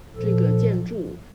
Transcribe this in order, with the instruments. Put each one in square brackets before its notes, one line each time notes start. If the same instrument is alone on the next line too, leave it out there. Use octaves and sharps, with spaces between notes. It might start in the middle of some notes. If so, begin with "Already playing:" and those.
[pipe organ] A#2 F3 A4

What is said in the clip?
这个建筑